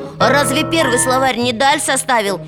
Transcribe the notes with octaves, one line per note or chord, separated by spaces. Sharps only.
E1 A#4 C#5 D#5 E6 F#6
A#5 C6 A6 A#6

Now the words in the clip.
А разве первый словарь не Даль составил?